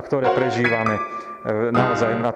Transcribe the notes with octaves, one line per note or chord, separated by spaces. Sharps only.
F#4 A#4 C5 C#5 F5 F#5
G#6 B6 C#7 D#7
D6
C2 D#4 F4 G#4 D#6